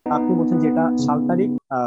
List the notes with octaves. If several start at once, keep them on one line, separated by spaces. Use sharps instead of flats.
B3 D#4
B3
C#3